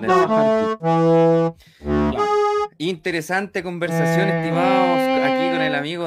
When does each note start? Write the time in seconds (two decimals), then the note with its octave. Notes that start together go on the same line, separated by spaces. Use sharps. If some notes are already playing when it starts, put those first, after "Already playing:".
0.08 F#4
0.28 A3
0.83 E3
1.82 D2
2.17 G#4
3.85 E3
4.55 C4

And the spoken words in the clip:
trabajar bien. Claro. Interesante conversación, estimados, aquí con el amigo